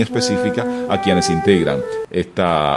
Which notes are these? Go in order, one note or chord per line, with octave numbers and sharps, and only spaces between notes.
B3
B3
G4
A4
B4
A4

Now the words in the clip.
específica a quienes integran esta